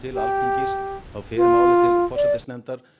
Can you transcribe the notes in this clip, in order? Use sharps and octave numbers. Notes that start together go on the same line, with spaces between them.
G4
F4
D5